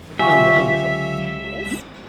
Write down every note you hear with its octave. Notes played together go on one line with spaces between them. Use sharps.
C#2 D3 F#3 F4 G4 E5 G#5 C#6